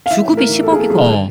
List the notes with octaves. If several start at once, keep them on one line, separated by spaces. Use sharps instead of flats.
F5
E3 E5
A2
A#4
E3
A4
A#3 G#4
A4
G3 G#4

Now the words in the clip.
주급이 10억이고 어.